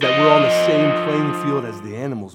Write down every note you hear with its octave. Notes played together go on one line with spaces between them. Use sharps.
F3 D#5